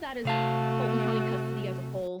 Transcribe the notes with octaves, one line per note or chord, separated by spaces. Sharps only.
C3 A3 F#4 F5 A5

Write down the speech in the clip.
that is Fulton County custody as a whole.